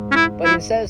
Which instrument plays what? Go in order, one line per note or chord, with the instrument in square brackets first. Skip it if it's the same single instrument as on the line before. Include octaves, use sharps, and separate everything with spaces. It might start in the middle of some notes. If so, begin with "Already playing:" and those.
Already playing: [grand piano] G#2
[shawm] C#4
E4
E4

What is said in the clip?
but instead of